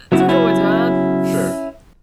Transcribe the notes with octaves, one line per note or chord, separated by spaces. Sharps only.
C#3 F#3 B3 E4
F#4
C#4 E4